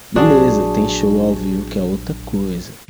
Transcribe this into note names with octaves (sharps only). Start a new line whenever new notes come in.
A#1 F#3 D4 F#4 G#4 A5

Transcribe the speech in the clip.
Beleza, tem show ao vivo que é outra coisa.